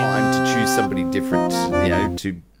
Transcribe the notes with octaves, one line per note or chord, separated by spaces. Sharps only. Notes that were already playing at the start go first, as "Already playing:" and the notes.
Already playing: C3 G4 G5
C4
C4
C4
F3 D#4 D#5
A#3 A#4
F2 D4 D5
D#4 D#5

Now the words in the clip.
time to choose somebody different, you know, to